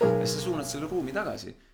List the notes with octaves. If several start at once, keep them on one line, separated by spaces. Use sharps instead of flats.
B1 G#4 A#4